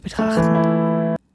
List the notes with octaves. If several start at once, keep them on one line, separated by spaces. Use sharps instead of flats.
A3
E3
E4